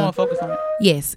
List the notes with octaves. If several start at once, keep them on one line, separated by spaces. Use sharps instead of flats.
B4
C5
F5
D#5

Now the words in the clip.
I want to focus on it. yes,